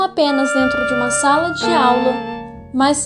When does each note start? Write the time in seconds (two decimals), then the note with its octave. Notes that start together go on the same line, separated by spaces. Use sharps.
0.27 D5 F6
1.61 A#3 A4 A5